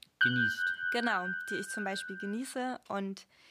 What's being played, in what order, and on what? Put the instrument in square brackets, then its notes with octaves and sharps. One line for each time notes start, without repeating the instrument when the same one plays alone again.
[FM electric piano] F#6 G6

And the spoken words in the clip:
genießt. Genau, die ich zum Beispiel genieße und